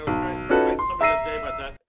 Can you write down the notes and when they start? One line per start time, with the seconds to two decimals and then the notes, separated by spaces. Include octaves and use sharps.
0.07 B1
0.49 C#4 D#4 F4 F#4 A4 B4
0.79 C6
1.01 E5 A#5 E6 A#6 C7 D#7